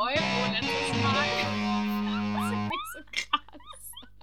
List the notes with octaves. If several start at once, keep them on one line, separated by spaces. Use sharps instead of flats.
G3 E4
C#4 A#4
G#2 A#3
F#4 D5
G#2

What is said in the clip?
Euro letztes Mal. das ist nicht so krass.